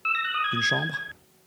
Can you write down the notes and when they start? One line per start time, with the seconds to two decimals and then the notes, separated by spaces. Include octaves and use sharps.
0.05 E6
0.15 A#6
0.25 F#6
0.34 D#6
0.44 G#6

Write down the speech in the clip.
d'une chambre,